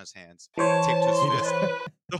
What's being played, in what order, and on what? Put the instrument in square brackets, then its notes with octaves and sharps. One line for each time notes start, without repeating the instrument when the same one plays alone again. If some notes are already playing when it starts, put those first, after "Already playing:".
[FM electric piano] E3 C5 C#5 [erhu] A5
[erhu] C6
B4